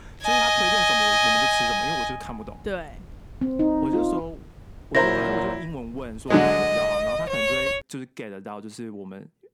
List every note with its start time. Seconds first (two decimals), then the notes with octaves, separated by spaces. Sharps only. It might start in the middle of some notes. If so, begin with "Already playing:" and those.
0.23 D#5 G#5
3.41 C4
3.59 D#4
3.93 F4
4.95 A#2 F#3 E4 A#4 C5 A#5 A#6
6.30 D3 F#3 G#3 D#5
7.29 C#5